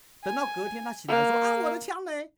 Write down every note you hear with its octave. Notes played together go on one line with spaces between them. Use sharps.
G#5
A#3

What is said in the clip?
等到隔天他醒来说：“啊，我的枪呢？”